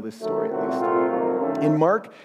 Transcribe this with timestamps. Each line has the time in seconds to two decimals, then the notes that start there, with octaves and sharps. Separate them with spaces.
0.20 D#3 F#3 A3
0.49 C2 A#2 A3 C4 F#4
0.79 C2 A#2 A3 C4 F4
1.08 C2 C3 D#3 F#3 A#3
1.37 F#2 D#3 A3 C#4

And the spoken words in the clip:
this story, at least. In Mark,